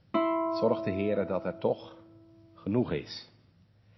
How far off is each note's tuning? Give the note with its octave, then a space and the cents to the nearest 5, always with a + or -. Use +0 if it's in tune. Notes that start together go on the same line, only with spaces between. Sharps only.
E4 +0 E5 +0 C6 +5